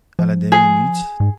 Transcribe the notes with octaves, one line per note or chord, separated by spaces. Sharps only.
F3
G#4
G#2